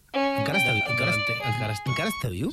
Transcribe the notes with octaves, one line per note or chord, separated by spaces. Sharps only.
C#4
G5
D5
G#4
C#6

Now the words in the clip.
Encara està, encara, davanter, encara està. encara està viu?